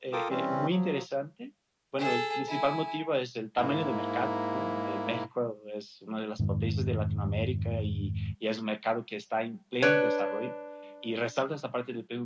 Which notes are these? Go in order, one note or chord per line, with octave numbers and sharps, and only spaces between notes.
F4 A4 A#4 G5 D6 D#6
E3 G3 C4 C#4
F3 F#3
G#4 A4
E4 G#5
G#2 A#3 E4
F2 G#2 D#3 G#3
D4 B4 C#5